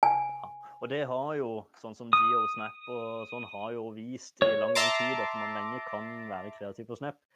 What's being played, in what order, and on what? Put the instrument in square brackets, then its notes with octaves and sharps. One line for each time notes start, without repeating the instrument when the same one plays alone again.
[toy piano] G#5
[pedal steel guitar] D#6
C#5
[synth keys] E5 A5 A#5 C6 D6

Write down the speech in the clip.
Ja, og det har jo, sånn som Geo Snap og sånn, har jo vist i lang lang tid at man lenge kan være kreativ på Snap.